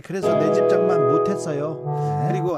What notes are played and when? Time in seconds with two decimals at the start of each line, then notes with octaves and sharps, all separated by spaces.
0.23 B2 E3 G#3 G#4
1.82 D3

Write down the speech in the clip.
그래서 내집 장만 못 했어요. 네. 그리고